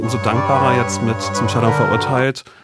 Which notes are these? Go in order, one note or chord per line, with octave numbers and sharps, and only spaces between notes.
G2 C#5
G2
G3 D5
C#5
G2 B4
G2 C#5
G2
G2
G2
C#5
G2 B4
D3
D3 A#4
G2
G3 F#4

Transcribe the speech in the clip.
umso dankbarer jetzt mit zum Scheitern verurteilt